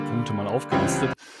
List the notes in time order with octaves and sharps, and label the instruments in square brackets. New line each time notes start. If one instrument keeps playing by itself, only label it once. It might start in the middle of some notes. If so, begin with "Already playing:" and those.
Already playing: [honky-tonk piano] D3 G3 A#3
C#2 C#3 E3 G3 C4